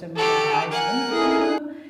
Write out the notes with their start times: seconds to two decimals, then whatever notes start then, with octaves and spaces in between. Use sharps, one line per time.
0.16 F#4 G4 A4
0.71 A#4 F#5 G#5
1.11 D#4 E4 G#4 A4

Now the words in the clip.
dem Bereich Endkunde